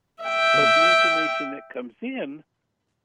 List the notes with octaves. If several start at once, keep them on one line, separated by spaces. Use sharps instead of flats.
E5 G5